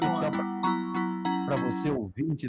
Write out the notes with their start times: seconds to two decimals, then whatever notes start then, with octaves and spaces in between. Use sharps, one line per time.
0.02 G3 B3 E4 F#5 A#5
0.33 G3 B3 E4
0.63 F#3 B3 E4 A#5 C#6
0.94 F#3 B3 E4
1.25 F#3 C#4 E4 F#5 A#5
1.56 F#3 C#4 E4